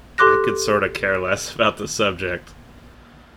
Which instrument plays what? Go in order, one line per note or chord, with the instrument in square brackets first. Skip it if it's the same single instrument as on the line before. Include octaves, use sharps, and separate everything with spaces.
[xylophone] G4 A4 C6 D6 F#6 A#6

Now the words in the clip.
I could sort of care less about the subject